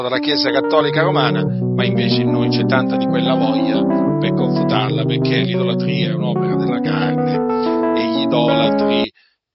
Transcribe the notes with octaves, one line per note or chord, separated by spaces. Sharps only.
D4
D4
A#4
A#4
D3
D3
D3
F#3
B2
B2
G3
A#3
B2
D4
B3
G3
C4
C4
E3
C4
C#4
E4
G3
E4
D3
F#3
B3
E4
C3
D#3
C3
C3
F#3
F#3
B3
D3
F3
G#3
F#4
C#4
B3
D#3
B3
B3
A4
A4
E4
E4
A#3
C#4
D#3
C#4
G#3
G#3